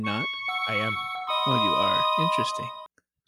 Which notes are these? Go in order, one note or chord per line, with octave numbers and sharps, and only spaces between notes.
C#6
F#5 E6
D#5 B5 C6 D#6